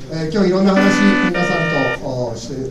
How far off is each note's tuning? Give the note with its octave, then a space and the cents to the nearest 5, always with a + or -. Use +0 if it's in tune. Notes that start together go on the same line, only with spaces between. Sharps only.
B3 +20 D4 -5
A#4 +0 D5 +35